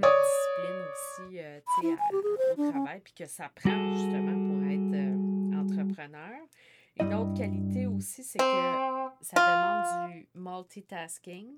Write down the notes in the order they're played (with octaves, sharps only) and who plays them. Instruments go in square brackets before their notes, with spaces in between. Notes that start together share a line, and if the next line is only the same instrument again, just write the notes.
[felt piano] C#5 D5 D#6
[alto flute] B5
E4
G#5
G4
G#4
C5
D4
C#4
[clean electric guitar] G3 F#4 G#4 A4
[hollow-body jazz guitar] G2 C3 G3 E4 D#5
[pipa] C4
F4